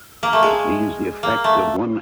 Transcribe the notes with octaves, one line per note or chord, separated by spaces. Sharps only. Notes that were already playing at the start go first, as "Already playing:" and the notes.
A#3
A3
G#3
A#3
A3